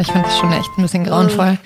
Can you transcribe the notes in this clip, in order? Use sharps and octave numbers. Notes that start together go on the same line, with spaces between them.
F3 A5
A3 A5
C6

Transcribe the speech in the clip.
Ich finde das schon echt ein bisschen grauenvoll.